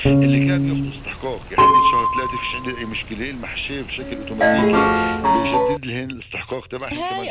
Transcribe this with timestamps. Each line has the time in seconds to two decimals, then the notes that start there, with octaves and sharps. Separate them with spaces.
0.05 C#3
1.58 C6
4.00 C#4
4.41 A2 D5 D#5 F5
4.59 A3 F4 G4 G#4
4.73 F2 F3 A3 F#4 G#4 B4 C#6
5.24 C#3 A#5 C#6
5.54 B4 A5